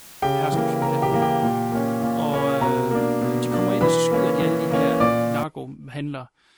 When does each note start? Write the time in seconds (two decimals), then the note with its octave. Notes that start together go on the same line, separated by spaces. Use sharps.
0.22 C#3 G4 G5
0.52 E3 A#3
0.82 C#3 A#4 A#5
1.02 G4 G5
1.12 E3 A#3
1.22 G4 G5
1.42 A#2
1.72 A#3 C#4
2.02 A#2
2.32 A#3 C#4
2.61 B2 A#4 A#5
2.91 A#3 D4
3.21 B2
3.51 A#3 D4
3.81 E3 B4 B5
4.11 A#3 C#4
4.40 E3
4.71 A#3 C#4
5.00 A#2 D5 D6